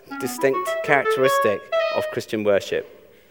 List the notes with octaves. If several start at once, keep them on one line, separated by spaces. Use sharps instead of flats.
C#4
B3
E4
F#4
E5
A4
A4
C#5
E5
D#5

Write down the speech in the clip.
distinct characteristic of Christian worship.